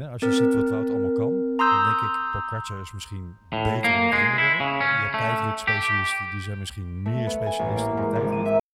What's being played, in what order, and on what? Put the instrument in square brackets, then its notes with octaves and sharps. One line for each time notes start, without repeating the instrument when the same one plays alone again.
[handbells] C4 A#4
A#5 C6 D#6 E6 G6
[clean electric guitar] A2
A#3
G#3
E4
C#3
C#4
A3
G4
[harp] A3
B3
G#5
A1
A#3
G#2
G#1
D#7
E5